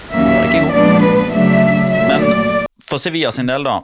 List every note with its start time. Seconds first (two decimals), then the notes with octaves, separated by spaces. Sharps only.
0.12 D#2 D#3 F#3 A#3 C#4 E5
0.72 A#2 F3 G#3 B3 D4 D5
1.02 B4
1.32 C#3 F#3 A3 D4 E5
1.93 A#2 F#3 A3 E5
2.23 D5